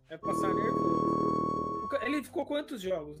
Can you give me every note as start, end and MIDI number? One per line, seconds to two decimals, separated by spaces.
0.23 1.82 27
0.23 1.80 64
0.23 1.80 68
0.23 2.17 85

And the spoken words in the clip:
É passar nervoso. Ele ficou quantos jogos?